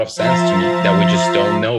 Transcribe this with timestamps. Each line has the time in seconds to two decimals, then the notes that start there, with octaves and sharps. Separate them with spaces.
0.16 F3 E5 A#5 C6 A6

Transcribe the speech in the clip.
of sense to me that we just don't know